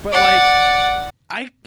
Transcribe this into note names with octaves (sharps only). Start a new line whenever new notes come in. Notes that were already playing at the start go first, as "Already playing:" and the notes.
D5 F#5